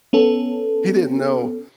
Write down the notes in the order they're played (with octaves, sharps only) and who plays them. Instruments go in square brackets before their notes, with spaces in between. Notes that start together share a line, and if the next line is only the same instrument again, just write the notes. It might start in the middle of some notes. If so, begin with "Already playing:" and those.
[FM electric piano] B3 C#4 A4